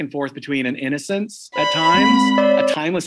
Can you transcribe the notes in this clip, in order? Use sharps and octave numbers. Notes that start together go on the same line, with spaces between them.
C5 D5 B5
G#3 C4
C#5 D5 E6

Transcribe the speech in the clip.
and forth between an innocence at times, a timeless